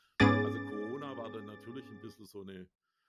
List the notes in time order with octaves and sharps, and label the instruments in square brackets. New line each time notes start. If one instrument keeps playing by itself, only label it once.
[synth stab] G#2 B3 C#4 G#4 D6 A6